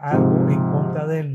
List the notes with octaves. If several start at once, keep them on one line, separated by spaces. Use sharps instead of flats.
G#2 C3 F3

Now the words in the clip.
algo en contra de él,